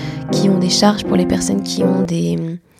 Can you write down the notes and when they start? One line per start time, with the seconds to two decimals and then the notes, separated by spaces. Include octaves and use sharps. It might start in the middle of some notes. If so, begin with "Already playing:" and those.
Already playing: D2 C3 D#3
0.28 D#3 G3 B3 F4 C5
1.04 F3 C4 F4
1.80 C3 G3 D4 G4 B4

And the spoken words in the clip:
qui ont des charges, pour les personnes qui ont des,